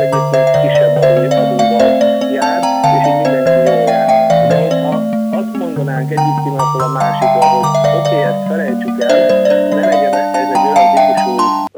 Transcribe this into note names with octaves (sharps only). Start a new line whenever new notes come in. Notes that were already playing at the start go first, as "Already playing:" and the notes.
Already playing: D3 C5 E5
D3 A#5 D6
D3 C5 E5
E5
D3 D5
D3 D5
D3
C5 E5
C4
D5 F5
A3
A3 D5 F5
C4 C5 E5
A3 D5
C4 D5
C4 F5 A5
C4 G5 A#5
D3 F5 A5
D3 D5 F5
C4 C5 E5
E3 C5 E5
A3 D5 F5
A3 E5 G5
A3 E5 G5
E3 D5 F5
E3 C5 E5
C4 D5
A3
A3
A3
C4
D3
D3
D3 G5 A#5
D3
D3 A#5 D6
D3 C6 E6
G3 F5 A5
G3 E5 G5
G3 G5 A#5
D3 A#5 D6
E5
D3 D5 F5
D3 D5 F5
G3
G3
A#3
A#3
D5
D4 C5 E5
G3 C5
D5
D4 C5
G3 D5
E5
G3 D5 F5
D4 F5 A5
D4 F5 A5
G3 G5 A#5
G3 F5 A5
D4 E5 G5
G3 G5 A#5
D4 A5 C6